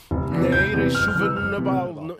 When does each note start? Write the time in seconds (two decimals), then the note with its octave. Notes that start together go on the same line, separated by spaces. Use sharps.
0.11 F1
0.31 E2 C3 E3
0.52 F1 G6
0.73 E2 C3 E3
0.95 F#1 F6
1.08 F6
1.15 F2 C3 E3
1.22 E6
1.36 F#1 F6
1.58 F2 C3 E3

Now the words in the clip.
na eira e chuva no nabal.